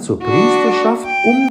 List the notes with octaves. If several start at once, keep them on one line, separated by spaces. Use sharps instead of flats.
D4 F#4
G5